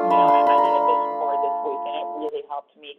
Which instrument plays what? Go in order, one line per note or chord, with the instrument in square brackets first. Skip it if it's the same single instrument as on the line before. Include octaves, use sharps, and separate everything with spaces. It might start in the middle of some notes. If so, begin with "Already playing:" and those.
Already playing: [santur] A3 D4 F4
B5
C6
B5
A#5
B5